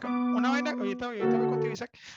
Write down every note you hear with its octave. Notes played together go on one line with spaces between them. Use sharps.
B3 D6
D3 A#3 F#4 A4